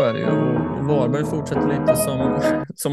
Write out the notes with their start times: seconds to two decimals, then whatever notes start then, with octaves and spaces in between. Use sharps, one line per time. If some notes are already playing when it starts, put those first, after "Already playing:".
Already playing: C#5
0.24 D#3 A3
0.56 E2
0.89 D#3 A3
1.22 E1
1.55 D#2 D#3 G#3 B3
1.87 E1 D#5
2.20 D#2 D#3 G#3 B3
2.44 D#4